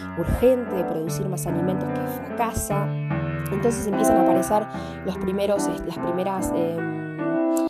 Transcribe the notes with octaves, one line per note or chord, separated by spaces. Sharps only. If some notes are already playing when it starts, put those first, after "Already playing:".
Already playing: F#2
C4
A3 B3 D4
D3
F#2 B3 D4
C4
A3
D3
E2
G3
E3 C4 E4
C3
E2
G3
E3 B3 D4
C3 A3 C4
A2 B3 D4
F#4
C4 D4 E4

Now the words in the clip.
urgente de producir más alimentos que fracasa. Entonces empiezan a aparecer los primeros, las primeras em,